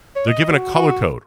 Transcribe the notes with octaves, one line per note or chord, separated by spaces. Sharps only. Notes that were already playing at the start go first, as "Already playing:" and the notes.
C#5
D#5
F#4
F#4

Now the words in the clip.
They're given a color code